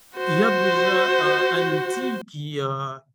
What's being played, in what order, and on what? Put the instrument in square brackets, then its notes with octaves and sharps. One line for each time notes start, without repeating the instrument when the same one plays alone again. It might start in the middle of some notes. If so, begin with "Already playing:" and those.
[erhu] F#4 [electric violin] C5